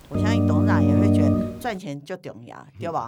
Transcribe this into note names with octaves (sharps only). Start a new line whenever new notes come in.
G2 F#3 A#3 D4 D#5